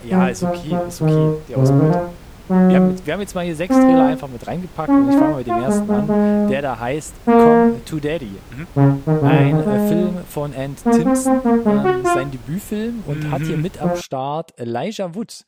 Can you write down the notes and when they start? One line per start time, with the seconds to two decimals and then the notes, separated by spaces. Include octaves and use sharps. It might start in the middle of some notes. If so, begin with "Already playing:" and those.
0.11 F#3
0.41 F3
0.70 F3
1.00 D#3
1.56 C3
1.66 C#3
1.79 D#3
1.90 F3
2.49 F#3
3.69 C4
4.88 C#4
5.07 C#4
5.18 D#4
5.49 F4
5.67 G#3
5.88 G#3
6.08 G#3
7.27 A#3
8.76 C#3
9.07 D#3
9.21 C#3
9.29 D#3
9.36 C#3
9.51 D#3
9.65 G#3
10.85 A#3
11.05 C4
11.25 C4
11.44 A#3
11.65 G#3
11.84 F#4
12.04 F4
13.83 F3